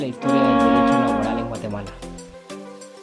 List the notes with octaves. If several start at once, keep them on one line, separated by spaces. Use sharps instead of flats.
A#3 C#4